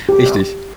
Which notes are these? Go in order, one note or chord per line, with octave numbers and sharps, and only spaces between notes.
G4